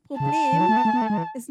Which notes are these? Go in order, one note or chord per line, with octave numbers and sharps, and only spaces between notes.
C#3 A5
E3
F#3
A3
B3
A3
B3
A3
G#3
E3